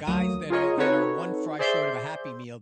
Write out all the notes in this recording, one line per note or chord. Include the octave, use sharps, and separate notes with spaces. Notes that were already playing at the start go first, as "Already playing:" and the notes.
D2 F#3 A#3 D#6
F4 G#4 A#4 C#5 D#5
C4 D#4 F#4 A4 B4 C#5
G#4 C5 D5 E5 C6 G6